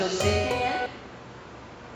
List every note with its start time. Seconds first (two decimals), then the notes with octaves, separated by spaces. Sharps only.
0.20 D#5 F#5
0.51 B4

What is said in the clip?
eu sei quem é.